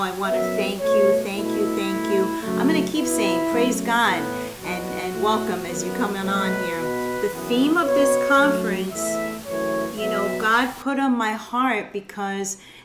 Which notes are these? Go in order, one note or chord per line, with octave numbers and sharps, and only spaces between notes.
F#2 F#3 B3 E5
B2 A3 C#5
B2 A3 E4
B2 A3
F#2 C#3 F#3 A3
B2 B3 E4
F#2 F#3 A3
A2 E3 B3
E2 B2 F#3 B3 F#4
A2 A3
F#2 F#3 B3
B2 F#3 A3 B4
B2 B3
F#2 E3 B3
B2 B3 C#5
F#2 F#3 A3
E2 E3 A3 E5
F#2 E3 A3 C#5
B2 F#3 B3 E5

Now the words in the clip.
I want to thank you, thank you, thank you. I'm going to keep saying praise God and and welcome as you come on here. The theme of this conference, you know, God put on my heart because